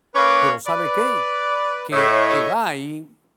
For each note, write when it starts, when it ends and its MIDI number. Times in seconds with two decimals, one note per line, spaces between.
0.15 0.53 58
0.15 0.53 61
0.15 0.50 71
0.15 0.53 73
0.15 0.50 86
0.66 1.87 71
0.66 1.86 74
1.93 2.45 45
1.93 2.53 73
1.93 2.53 75
1.93 2.53 76